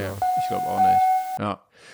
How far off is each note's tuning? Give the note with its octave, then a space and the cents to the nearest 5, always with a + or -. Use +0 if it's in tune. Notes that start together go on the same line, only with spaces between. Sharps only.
F#5 -10
F#5 +25